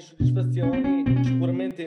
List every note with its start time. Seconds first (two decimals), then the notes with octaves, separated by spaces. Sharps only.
0.20 B2 D4
0.63 C#4
0.73 C4
0.84 C#4
1.06 B2 C4
1.16 C#4
1.26 C4